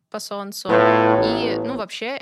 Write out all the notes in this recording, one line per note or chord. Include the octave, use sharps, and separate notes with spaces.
A2 B3 F4 B4
A1